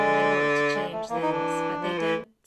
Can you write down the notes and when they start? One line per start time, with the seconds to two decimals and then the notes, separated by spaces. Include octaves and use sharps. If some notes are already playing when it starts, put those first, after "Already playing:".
Already playing: D3 G#3
0.74 G#3
0.92 A3
1.09 E3 A#3
1.22 D#4
1.33 D4
1.80 F3
1.98 E3